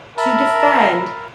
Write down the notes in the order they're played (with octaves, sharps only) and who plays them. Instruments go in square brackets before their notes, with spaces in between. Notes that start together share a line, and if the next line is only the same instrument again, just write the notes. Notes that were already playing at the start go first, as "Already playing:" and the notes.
[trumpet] A#4 [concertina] E5 A5 B5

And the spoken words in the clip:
to defend